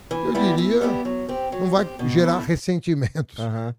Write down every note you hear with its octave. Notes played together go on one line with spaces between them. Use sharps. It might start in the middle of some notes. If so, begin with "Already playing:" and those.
E3
G3 B3 E4 G4
E3
G3 B3 E4 G4
F#3
C4 G4
F#3
C4 G4
B2
A3 E4 A4